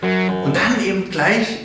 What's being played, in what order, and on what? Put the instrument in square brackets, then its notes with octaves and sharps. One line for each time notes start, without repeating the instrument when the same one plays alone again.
[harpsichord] F#2 [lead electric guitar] F#3
[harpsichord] F#2
C#4